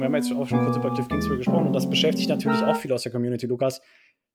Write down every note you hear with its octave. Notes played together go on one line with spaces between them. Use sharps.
B3
B2 A#3 B3 G#5 D6
D#2 E3 G#3 D6 A6
C#3 F#3 G3 A3 C4
A3 A#4 G5 A#5 E6 F6